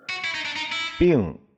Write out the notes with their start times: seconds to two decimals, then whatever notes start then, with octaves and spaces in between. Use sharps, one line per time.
0.09 F#4
0.24 E4
0.35 D#4
0.45 D4
0.56 D#4
0.72 E4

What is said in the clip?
并